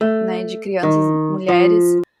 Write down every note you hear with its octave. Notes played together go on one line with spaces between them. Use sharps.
A3
D#3
F3